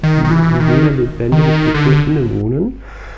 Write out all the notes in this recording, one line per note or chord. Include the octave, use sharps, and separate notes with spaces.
D#3
D#3
E3
D#3
D#3
D3